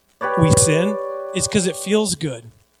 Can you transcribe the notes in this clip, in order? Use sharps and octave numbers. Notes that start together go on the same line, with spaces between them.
G4 B4 C#5 D5